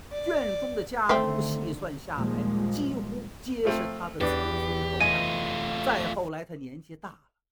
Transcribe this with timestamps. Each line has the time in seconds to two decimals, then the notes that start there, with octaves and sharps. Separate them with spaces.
0.11 D5
1.09 D3 D#3 A3 C4 C5 E5 F5
2.14 D#2 A#2 F3 G3 G#3 A#3
3.65 F3 A3 C4
4.21 E2 B3 D4 G4
5.01 A3 F4 D#5 G#5 D#7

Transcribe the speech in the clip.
圈中的家猪细算下来，几乎皆是他的子孙后代。再后来，他年纪大了，